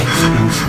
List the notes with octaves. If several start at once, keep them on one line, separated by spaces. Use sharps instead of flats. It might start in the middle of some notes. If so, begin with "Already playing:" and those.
E3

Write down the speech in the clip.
嗯，